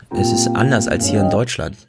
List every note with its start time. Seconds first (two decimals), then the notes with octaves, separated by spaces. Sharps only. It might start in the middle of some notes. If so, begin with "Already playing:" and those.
0.11 A#2 G3 C4 F4 G5 A#5
1.00 G2 D#3 G#3 C#4 F5 G#5
1.15 D#5 G5